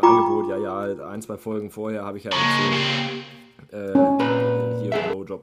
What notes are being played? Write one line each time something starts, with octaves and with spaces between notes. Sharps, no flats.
F4 G5 A#5 C#6 D6
C#3 F3 G#3 A#3 A#5 B5 C#6
A#2 C4 G4
C#4
A#2 B4 A#5
G#4 A4 E5